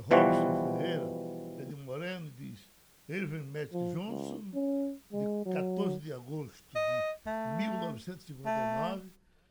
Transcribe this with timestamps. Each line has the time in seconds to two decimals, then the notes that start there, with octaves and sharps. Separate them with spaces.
0.11 B2 E3 F3 G3 F#4
3.73 F3
4.07 C#2
4.54 C#4
5.13 G#3
5.46 F#3
6.75 D#5
7.26 A3
8.46 A3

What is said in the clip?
Robson Ferreira, Ed Moreno, diz Irving Magic Johnson, de 14 de agosto de 1959,